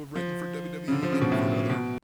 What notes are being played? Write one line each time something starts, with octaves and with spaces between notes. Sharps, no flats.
F3
C#3
D3
F3
C#3
B2
A2
B2